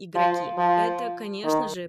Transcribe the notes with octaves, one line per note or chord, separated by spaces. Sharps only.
F3
F3
D#3